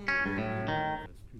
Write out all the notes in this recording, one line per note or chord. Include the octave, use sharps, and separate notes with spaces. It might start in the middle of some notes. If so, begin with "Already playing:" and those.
C#4
G2
A2
D#3